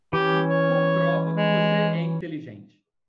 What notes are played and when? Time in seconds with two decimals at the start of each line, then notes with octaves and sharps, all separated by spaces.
0.13 E3 C#4 G4
0.49 C#5
1.36 G#3